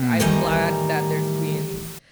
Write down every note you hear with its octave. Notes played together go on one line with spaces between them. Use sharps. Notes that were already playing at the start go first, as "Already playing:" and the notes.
A2 D#3 E3 G3 G#5 A#5